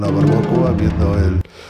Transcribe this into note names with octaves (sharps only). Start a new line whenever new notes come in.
E3
D3
F3
A3
G#3
F3
E3
F2
E2
F2
E2
F2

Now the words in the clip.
la barbacoa viendo el,